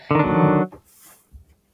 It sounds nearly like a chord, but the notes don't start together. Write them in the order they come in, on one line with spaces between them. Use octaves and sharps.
D3 D#3 D4 F#3